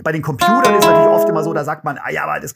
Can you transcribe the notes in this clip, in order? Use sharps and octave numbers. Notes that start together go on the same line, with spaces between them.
F4
G#3
E4